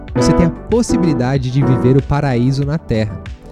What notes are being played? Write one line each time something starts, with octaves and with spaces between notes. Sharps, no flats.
B2 B3 E4
A2 E3 B3
F#2 E3 B3 F#4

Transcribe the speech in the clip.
Você tem a possibilidade de viver o paraíso na Terra.